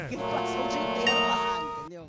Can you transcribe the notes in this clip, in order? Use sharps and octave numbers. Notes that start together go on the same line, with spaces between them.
A#2 F#3 A3 F4
A#4 A#5 D#6